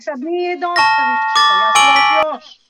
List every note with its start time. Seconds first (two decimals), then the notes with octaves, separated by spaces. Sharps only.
0.76 A5 C#6 F6 A#6
1.36 D6 A6
1.75 G#5 C#6 E6 D7 F#7
1.96 B6